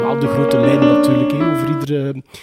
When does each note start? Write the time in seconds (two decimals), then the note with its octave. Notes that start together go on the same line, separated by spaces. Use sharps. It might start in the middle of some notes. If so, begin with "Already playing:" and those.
Already playing: A#3
0.25 C#4
0.36 A#3
0.49 C#4
0.63 D4
0.73 C#4
0.82 D4
1.40 E4